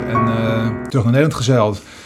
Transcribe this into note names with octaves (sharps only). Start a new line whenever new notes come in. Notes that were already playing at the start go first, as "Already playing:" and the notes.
Already playing: C#2 B2
C#2 C#6
B2